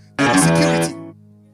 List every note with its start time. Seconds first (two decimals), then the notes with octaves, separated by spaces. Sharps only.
0.19 C#3
0.26 A#2
0.34 F#2
0.41 E2